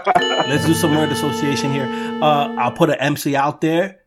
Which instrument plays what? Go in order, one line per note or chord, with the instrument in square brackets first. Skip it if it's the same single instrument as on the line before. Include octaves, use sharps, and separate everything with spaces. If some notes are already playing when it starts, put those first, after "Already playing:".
[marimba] C4 F#4 A#4 [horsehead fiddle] A4 [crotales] A6 F#7
[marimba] G2 E3 [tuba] A#3